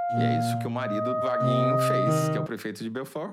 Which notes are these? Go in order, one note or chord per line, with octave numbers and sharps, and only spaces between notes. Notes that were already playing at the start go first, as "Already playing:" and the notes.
Already playing: F5
A#2
D#5
C3
D#3